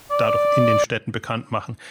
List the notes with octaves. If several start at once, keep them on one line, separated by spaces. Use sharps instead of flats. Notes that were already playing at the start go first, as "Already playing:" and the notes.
D5